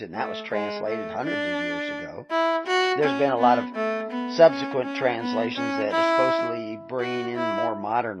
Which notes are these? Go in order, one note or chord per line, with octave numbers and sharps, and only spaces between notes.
A3
G#3
A3
D4
E4
F#4
C#4
B3
A3
B3
C#4
C#4
B3
C#4
E4
F#4
E4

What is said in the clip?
and that was translated hundreds of years ago. There's been a lot of subsequent translations that are supposedly bringing in more modern